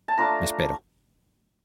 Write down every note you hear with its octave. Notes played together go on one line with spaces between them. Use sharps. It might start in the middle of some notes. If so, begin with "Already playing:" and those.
A5
A3 D4 F4 A#5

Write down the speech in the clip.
me espero.